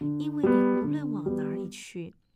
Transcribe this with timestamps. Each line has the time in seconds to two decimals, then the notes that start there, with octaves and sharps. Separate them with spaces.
0.01 D3
0.43 G3 B3
0.84 D3
1.26 G3 B3